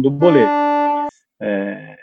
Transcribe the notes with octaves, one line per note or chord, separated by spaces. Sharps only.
D4